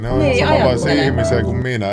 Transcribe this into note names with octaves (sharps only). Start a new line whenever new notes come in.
F1 G4
G3
E2
A#4
D3 C5
F1
E5
G3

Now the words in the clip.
Ne on Niin, ihan samanlaisia ajattele. ihmisiä kuin minä.